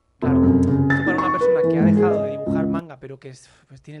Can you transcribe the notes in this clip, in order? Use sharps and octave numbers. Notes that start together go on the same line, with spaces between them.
F1
F#2
C#3
A6
D#4
C#6
B4
E3
G#2
G#4
D#5
C#2